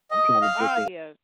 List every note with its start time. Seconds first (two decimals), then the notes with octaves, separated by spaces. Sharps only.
0.11 D#5
0.42 F5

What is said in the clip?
I'm trying to book. Oh up, yeah.